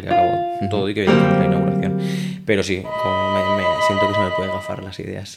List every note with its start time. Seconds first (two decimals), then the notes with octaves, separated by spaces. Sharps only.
0.10 F4
1.07 D3 F#3 G3 A#3 C4
2.88 D#5 B5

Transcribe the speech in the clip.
que acabó todo y que hicimos la inauguración. Pero sí, como me, me siento que se me puede gafar las ideas.